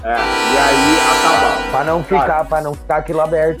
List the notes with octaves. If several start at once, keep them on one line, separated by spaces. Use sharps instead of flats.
D3 C4 E4 G4 A#4 B4